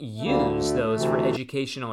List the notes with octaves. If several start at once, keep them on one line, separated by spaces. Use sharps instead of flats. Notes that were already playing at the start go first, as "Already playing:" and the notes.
A3
D2 D3 G3 A#3
A3
D2 C3 E3